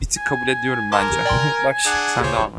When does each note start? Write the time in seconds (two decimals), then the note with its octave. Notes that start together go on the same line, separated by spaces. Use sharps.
0.17 G#5
0.92 A#4 G#5 A5 C6 D6
1.25 D5 G5 C6
1.85 D4 G#4 F#5
2.21 D2 C#3 G4 C5 C#5